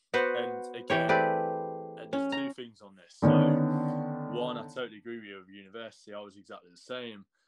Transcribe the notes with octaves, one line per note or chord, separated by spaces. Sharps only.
B3 F#4 B4 C5
E3 G4 C#5
A3 C4 G4 G#4 B4 D5
C#4
A#5
D3 D#3 B3 C#4 D4